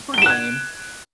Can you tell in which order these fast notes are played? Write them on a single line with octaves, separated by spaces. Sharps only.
G7 D7 E7 F#6 G#6